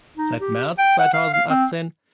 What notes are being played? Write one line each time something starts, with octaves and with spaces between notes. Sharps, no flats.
D#4
G4
G5
F#5
F5
F5
C4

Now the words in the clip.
Seit März 2018